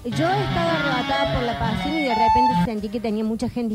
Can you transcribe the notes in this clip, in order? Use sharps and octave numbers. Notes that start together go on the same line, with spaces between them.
C#3
C3
F#3
D#3
C#4
E5
C#3
F#3
F#5
A5
F3